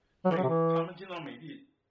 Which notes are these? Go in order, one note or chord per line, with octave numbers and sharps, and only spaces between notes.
F#3
E3
F#3
C3
E3